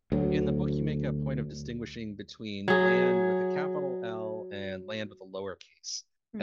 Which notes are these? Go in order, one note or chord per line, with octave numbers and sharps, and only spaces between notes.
D2 F#3
F#3 G#4